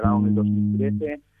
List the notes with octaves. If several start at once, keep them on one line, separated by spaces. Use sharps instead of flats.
G#2